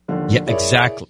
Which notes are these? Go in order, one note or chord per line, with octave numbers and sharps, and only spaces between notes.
D#2 D3 F3
E4 G#4 A#4 C#5 D5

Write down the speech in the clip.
yeah, exactly.